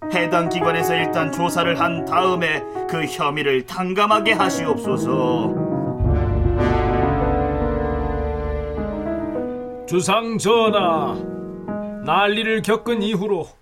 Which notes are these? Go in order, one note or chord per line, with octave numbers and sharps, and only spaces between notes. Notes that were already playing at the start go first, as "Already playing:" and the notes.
D#4
D#4
E4
F#4
G#4
F#4
D#4
C#4
C#4
D#4
C#4
E4
F#4
G#4
E4
G#4
F#4
E4
D#4
C#4
B3
A#3
G#3
D#3
E3
D#3
E3
G#3
F#3
D#3
C#3
B2
A#2
A#2
B2
B2
C#3
B3
A#3
G#3
D#4
E4
D#4
B3
A#3
G#3
E3
F#3
G#3
A#3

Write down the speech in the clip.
해당 기관에서 일단 조사를 한 다음에 그 혐의를 탕감하게 하시옵소서. 주상 전하, 난리를 겪은 이후로